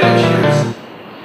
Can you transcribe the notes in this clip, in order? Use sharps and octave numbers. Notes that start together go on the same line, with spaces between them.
A#2 F3 G3 F4
E3 E4
D3 D4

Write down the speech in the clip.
issues,